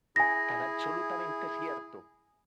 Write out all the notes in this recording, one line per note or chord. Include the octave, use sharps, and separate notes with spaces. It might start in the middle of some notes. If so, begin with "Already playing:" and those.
E4 G#4 G#5 A#6